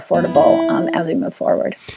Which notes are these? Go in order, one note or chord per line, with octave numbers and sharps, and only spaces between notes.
B3
E4
E4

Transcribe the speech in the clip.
affordable um, as we move forward.